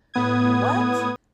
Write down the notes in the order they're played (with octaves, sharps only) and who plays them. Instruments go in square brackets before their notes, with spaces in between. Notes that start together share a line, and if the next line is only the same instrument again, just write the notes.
[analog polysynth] A2 B3 D#6 G#6